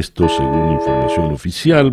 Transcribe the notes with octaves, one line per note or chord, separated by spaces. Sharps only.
E4 G#4 D5 A5
E4 G#4 D5 A5
E4 G#4 D5 A5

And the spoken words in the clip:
esto según información oficial,